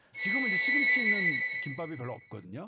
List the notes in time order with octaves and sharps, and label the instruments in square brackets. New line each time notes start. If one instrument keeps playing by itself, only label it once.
[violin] B6 C#7